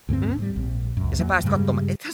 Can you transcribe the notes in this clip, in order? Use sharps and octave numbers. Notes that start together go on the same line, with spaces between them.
D2 G2 G#3 C4
G#2 G3
A#1
C#2 F#2
E2 F#3 A#3
G2 C#3 G3 G#3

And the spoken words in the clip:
Mm? ja sä pääset katsomaan, ethän